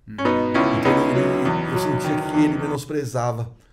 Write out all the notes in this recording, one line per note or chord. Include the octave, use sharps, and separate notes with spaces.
C#4
B2 B3 D#4
C#2 C#4 E4
C#2 B3 D#4
F#3
E2
F#3
D#3
E2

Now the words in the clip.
Então ele, ele, eu sentia que ele menosprezava.